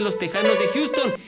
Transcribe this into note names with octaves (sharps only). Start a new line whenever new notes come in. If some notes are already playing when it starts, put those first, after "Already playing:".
Already playing: A4 B4
D5
B4 C#5
C5